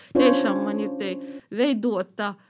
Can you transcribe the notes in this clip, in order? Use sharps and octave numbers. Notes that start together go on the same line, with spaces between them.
C#4 D4 F4 C5 C#5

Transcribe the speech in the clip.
tiešām man ir te veidota,